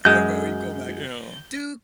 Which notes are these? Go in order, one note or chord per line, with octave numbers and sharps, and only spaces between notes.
F#2 G#3 G6